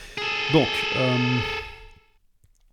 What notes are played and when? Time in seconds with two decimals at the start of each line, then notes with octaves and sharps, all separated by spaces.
0.18 G#4 A4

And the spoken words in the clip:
Donc, euh,